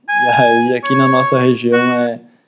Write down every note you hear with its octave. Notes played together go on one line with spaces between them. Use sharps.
G#5
C#5
F#4